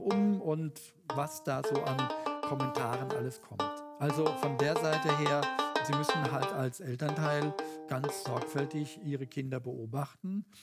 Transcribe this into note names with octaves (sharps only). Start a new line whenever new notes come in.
A#3
D#4
A3
A#3
C4
D4
D#4
D4
D4
D4
A#3
G3
A3
D4
D4
C4
A#3
A3
A#3
C4
D4
D4
C4
D4
D#4
D4
C4
D#3
G3
G3
D4
G3
D#3
A3
G3
G3
F3
D#3
D#3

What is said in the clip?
um und was da so an Kommentaren alles kommt. Also von der Seite her, Sie müssen halt als Elternteil ganz sorgfältig Ihre Kinder beobachten,